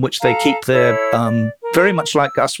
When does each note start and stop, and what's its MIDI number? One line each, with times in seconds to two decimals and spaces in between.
0.21 0.57 69
0.21 0.57 77
0.21 0.57 82
0.72 1.15 64
0.72 1.15 69
0.72 1.15 73
0.72 1.15 88
1.24 1.48 74
1.62 2.03 70
2.18 2.37 88